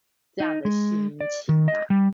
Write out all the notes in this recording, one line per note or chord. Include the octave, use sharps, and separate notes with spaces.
D#4
G#3
D5
D#3
D#5
G3